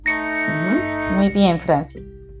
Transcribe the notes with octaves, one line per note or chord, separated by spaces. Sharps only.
A3 D#4 A#6 C#7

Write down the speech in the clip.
Muy bien, Francis.